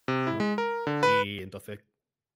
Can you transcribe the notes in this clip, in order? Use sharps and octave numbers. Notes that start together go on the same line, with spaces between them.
C3
E4
G#3
A#4
D3
B4